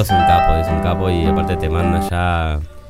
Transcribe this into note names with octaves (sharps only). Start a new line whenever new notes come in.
G2 E3 G3 G5
E5
D#5
E5
G2 E3 G3
G2 G3
G2 G3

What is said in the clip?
es un capo, es un capo y aparte te manda ya.